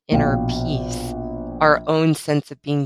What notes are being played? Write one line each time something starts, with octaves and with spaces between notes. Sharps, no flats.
A#1 B2 F5 G5